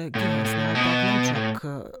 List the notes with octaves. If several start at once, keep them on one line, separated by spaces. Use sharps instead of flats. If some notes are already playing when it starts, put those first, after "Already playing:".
A2
A2
B2
A2